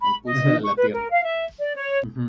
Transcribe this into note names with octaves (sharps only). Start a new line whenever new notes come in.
B5
D#5
C#6
B4
A#4
F5
E5
D5
C#5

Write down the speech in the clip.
El pulso de la Tierra.